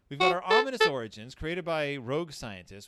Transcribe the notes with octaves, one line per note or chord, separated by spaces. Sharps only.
F#4
A4
A4